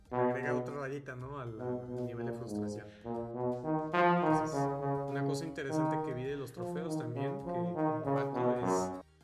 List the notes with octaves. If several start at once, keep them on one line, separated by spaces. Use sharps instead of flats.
B2
B2
B2
B2
A#2
G#2
A#2
B2
D#3
F3
D#3
C#3
C#3
C#3
D#3
F3
D#3
C#3
F3
D#3
C#3
B2
F#2